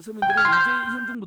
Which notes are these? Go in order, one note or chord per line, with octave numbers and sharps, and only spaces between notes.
G5
G#6
F6
C6
G6